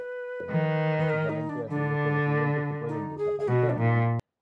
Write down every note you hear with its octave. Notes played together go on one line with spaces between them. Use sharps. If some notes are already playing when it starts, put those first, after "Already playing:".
Already playing: B4
D#3
B4
A#4
D#4
D4
D3 D4
D#4
G#4
G#4
B2 F#4
D4
A#2 D#4